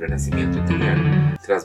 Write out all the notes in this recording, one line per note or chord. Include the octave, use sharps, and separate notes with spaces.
C#2
F2
F2
E3
D3 F3
E3
D3
F#3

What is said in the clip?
Renacimiento italiano tras